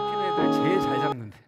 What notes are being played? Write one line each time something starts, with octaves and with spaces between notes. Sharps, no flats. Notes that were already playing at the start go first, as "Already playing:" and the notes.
Already playing: C#2 G#4
D#3 A#3 C#4